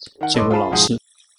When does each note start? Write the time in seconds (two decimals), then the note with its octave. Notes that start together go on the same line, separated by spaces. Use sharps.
0.21 D#3 F#5
0.34 A4 B4 C#5 D#5 C6 D6
0.50 F4 G#4 A5 B5
0.72 E1 G#2 F3 G#4 F#5 D#6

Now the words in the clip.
这位老师，